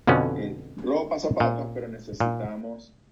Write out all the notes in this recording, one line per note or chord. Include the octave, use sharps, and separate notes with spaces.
F2 B2 D3 B3 C#4
A#2
A#2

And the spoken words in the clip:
eh, ropa, zapatos, pero necesitamos